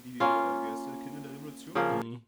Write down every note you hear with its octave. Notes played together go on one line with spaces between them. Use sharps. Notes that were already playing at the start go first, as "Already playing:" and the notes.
A#3 C#4 F4
C#3 F3 A#3